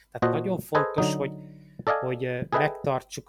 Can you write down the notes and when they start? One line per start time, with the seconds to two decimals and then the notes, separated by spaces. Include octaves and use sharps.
0.22 A#2 F#4 C5 D#5 A5
0.75 G#4 A4 B4 C5 D#5 G#5
0.98 D3 F#3 D#4
1.87 A4 D5 D#5 F5 G#5
2.53 G#4 A4 B4 D#5 E5 G5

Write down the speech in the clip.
Tehát nagyon fontos, hogy, hogy megtartsuk